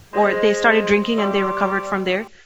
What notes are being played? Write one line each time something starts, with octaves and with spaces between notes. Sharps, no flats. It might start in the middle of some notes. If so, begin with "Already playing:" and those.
G#3 C5 D#5
G3 G4 C6 E6